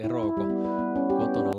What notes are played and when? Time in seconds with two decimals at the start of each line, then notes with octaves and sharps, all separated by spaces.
0.04 E4
0.23 E4
0.37 G3
0.50 B3
0.65 B4
0.79 B3
0.96 C#4
1.10 G4
1.21 B3
1.36 D4